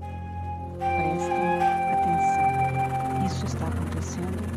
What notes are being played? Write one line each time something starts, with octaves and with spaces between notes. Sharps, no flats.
G#5
G5
G#5
G5
G#5
G5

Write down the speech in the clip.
Prestem atenção. Isso está acontecendo